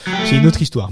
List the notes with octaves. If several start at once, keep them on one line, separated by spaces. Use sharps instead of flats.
F#3
G4
A3